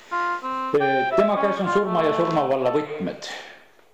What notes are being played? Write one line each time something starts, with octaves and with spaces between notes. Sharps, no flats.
F4
C4
G5
E5
C#4
F4
A3
A4